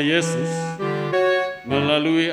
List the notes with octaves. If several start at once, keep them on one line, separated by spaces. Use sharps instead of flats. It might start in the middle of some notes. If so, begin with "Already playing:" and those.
E3
D3 G3 F4 G4
F#4 C#5
F#2 C#3 G3 A3 E4